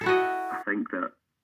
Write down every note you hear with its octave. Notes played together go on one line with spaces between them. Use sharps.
E4 F#4 A4 D#5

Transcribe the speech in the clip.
I think that